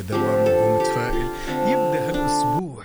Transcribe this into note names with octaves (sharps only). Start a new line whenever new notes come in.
D3 F3 C4 G4
A4
G4
F4
D3 A3 C4
D4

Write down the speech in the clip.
دوامه وهو متفائل يبدأ هالأسبوع